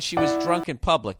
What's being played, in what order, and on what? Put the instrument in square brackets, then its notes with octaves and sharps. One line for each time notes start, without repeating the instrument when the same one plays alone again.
[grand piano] E4 [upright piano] D5 F#5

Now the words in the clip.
she was drunk in public.